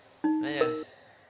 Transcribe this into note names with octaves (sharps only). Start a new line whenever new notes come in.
D#4
A#4